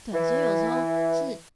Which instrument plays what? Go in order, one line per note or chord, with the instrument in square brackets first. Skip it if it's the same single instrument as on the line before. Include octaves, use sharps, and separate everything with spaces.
[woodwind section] E3